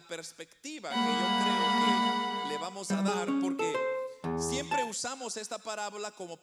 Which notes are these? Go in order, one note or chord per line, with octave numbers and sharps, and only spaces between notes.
G3 G#3 A#3 F#5 B5
G3
G#4
C#4
A4
C5
E2
A5